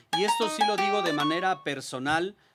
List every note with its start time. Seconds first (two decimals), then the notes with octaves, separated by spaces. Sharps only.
0.13 G#5
0.28 A#5
0.42 D#4
0.61 G#5
0.78 G4
1.06 D5
1.20 C#6